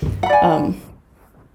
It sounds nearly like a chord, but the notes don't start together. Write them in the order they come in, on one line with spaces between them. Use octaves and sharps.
F#5 B5 D5 G#5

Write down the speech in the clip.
Um,